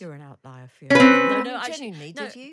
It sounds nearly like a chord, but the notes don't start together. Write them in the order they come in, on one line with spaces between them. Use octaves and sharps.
C#4 B4 C4